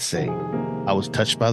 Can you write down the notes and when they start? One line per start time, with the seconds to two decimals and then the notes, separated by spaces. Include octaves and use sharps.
0.15 F2 C3 D#3 F#4
0.28 G#4
0.40 G#4
0.52 C3 D#3 A#3